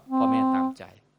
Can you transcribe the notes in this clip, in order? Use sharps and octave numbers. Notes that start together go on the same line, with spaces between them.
C4